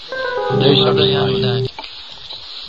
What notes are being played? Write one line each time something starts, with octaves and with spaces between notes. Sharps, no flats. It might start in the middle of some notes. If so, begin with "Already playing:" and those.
C5
B4
G#4
C3 D#3 G3 G4
B2 G#3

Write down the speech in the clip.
ليس بيان ذلك؟